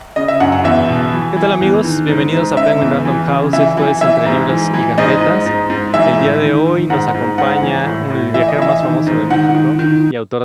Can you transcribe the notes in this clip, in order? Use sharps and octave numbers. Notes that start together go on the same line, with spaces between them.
C#3 D#5
E5
F#2 F#5
F#5
E2 E5
B2
E3
E3
E2
D#3
G#2
G#2
C#3 E5
E2
E3
C#3
E3 E5
E3
E3 E5
G#2
E3
E3
G#2 D#5
G#2
G#2
G#2
E3 E5
A2
D#3
D#3
G#2 F#5
G#2
G#2 F#5
E3
A2
A2
E3 E5
D#5
E3 E5
D#3
G#2
D#3 F#5
D#3
D#3